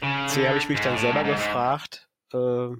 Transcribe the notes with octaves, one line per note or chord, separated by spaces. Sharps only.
C#3
D3
G#2
A2
G#2
G#2
G#2